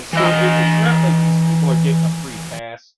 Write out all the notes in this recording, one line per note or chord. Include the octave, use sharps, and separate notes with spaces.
E3 D#5